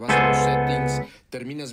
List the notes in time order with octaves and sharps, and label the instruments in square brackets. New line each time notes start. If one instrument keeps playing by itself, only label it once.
[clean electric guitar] C#2 G#3 B3 A4 C5 G#5